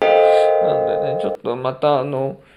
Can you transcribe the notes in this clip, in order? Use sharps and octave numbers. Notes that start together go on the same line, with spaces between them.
A4 A#4 C5 D#5 F5 G5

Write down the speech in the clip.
なのでね、ちょっとまた、あの、